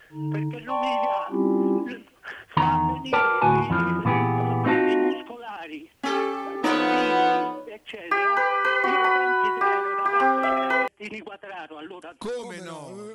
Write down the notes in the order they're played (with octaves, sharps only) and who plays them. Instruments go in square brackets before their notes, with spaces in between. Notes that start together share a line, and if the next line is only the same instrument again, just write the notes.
[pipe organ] D3 D#4
D5 G5 A5 C6 C#6
G3 C4 C#4 E4 F4 G4
[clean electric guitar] E2 D#3 A#5
A#4 B4 D5 G5 A5
D2 A2 F#4 G#5 A5
F2 E3 F3
A#2 E3 B3 G4 G#4
A3 C4 D#4 F4 F#4 A5
[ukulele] C#4 [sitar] G4 A4
[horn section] F3 B3 [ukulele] D#4 [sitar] B4 C#5 D5
[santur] G4
B4
B4
F#4
B5
G4
G4
C4
E5
B4